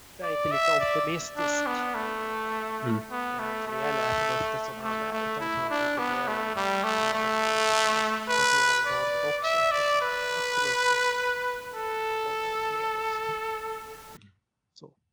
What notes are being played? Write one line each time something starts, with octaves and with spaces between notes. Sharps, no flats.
D5
E5
D5
D4
B3
A3
B3
A3
A3
A3
A3
E4
D4
B3
A3
G3
A3
A3
B4
D5
E5
D5
B4
A4